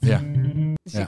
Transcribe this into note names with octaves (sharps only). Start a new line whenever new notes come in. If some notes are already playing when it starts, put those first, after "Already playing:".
C3
D3
C3
D3
D#3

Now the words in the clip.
Ja. Dus Ja.